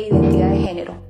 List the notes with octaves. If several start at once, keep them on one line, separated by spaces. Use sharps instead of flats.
E2 D3 G3 A#3